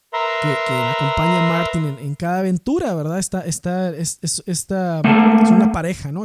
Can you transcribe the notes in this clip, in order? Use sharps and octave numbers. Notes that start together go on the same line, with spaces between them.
A#4 B4 E5 A#5 C6
A3 A#3 A4 F#5 A5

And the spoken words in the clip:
que, que acompaña a Martin en, cada aventura, ¿verdad? Esta, esta, es, esta, es una pareja, ¿no?